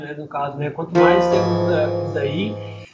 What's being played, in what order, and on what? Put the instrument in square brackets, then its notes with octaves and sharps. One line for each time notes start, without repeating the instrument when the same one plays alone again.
[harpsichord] D#2 [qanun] F3 B4
[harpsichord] G#2 E3 A3